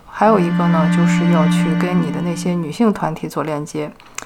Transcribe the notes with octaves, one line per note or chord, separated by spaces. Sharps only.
F3 D4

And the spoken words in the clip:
还有一个呢，就是要去跟你的那些女性团体做链接，